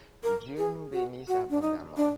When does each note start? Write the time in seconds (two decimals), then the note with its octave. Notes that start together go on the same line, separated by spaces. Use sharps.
0.23 A#4
0.58 G#4
0.93 F#4
1.28 F#4
1.50 D4
1.62 D#4
1.97 D4